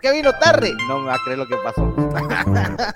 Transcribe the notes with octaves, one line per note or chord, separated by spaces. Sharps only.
G5
A2
F6
C6
E6
C5
A1
D3
G2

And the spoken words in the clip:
qué vino tarde? No me va a creer lo que pasó. No, no, no,